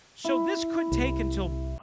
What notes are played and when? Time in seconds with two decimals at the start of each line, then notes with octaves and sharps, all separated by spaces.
0.24 E4
0.92 C2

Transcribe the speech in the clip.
So this could take until